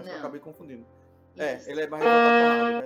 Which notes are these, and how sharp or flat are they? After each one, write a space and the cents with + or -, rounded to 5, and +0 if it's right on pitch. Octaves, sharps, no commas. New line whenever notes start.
A#3 +15